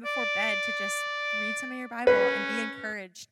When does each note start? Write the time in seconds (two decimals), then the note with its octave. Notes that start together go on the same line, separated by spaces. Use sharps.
0.05 D5
2.07 C#4 B4